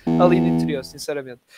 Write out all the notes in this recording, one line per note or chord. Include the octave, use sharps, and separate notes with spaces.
E2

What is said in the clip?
ali no interior, sinceramente.